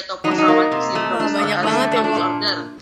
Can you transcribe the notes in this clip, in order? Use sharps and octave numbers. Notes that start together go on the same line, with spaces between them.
F#3 D#4
D4
D#4
A#3
C3
A3
D4
D3
D#4
A3 D4
D4
D4
A#2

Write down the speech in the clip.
atau post traumatic syndrome Wah, banyak banget ya, Bu. disorder.